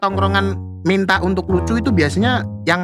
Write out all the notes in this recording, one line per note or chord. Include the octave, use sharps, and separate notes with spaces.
F#2
E2
E2
F#2
G#2